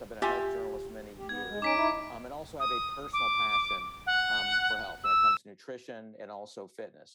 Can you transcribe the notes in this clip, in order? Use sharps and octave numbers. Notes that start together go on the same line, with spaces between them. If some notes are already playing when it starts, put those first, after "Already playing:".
F4 G4 D5 E5 G#5
G4
B3 G#6
G#3
C#4 D#4 D6 B6 D7
D#4 E4
D#6
D6
F#5
E6